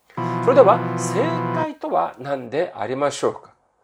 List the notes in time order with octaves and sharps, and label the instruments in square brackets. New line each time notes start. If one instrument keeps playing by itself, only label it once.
[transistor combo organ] B2 E3 F3